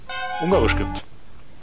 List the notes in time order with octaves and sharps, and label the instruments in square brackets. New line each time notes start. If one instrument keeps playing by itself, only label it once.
[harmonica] C5 [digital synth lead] F#5
[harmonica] G#5
[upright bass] E1 [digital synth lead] D4
[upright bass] F#3